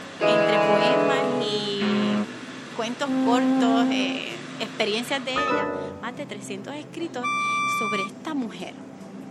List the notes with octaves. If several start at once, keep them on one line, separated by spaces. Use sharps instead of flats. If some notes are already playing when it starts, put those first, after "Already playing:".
D3 E3 G#4 D#5
G#2
C4
F#2 D#6 A6 D#7
D4 B4 E6
D6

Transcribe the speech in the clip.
entre poemas y cuentos cortos, eh, experiencias de ella más de 300 escritos sobre esta mujer.